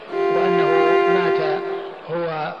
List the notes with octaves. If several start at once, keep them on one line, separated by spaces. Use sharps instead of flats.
F4 G4